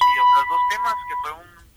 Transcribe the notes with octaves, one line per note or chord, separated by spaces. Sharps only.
B5